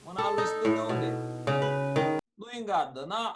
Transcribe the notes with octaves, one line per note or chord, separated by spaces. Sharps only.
A4
D#4
A2
B2
C#3
B4
D#3